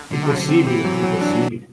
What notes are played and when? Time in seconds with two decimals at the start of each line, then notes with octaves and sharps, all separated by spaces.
0.12 D3 F#3
0.30 F#3
0.39 D3
0.48 C4
0.67 E3 G4
0.85 F#3
1.03 F#3
1.21 D4